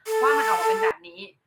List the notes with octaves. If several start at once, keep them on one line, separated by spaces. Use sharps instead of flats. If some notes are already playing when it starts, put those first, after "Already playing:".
A4